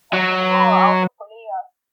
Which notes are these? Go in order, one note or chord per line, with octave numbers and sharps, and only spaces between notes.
F#3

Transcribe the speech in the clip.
derivo a otros colegas.